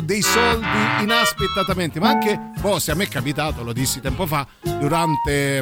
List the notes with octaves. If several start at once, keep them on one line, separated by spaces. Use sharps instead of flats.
E2 F#3 E4 G4 D#6 F#6
A2 C3 D4
A#4 D#5 B5 D6
C#6 E6
A3 F#5 A5
F4
A#5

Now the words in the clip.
dei soldi inaspettatamente, ma anche, boh, se a me è capitato, lo dissi tempo fa, durante,